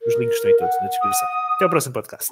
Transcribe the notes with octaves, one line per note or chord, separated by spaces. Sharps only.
A#4
F#5
D#6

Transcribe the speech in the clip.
Os links estão aí todos na descrição. Até ao próximo podcast.